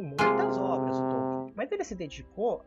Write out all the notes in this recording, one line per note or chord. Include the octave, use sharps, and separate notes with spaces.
C3 G#3 A#3 F4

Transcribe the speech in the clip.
muitas obras, o Tolkien, mas ele se dedicou